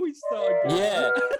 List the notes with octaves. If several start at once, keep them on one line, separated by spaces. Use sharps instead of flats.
D5 D#5 C6
A#4 D5 E5 F5
G4 F#5
D#5
B4 F#5 F6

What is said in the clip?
we start again? Yeah, uh,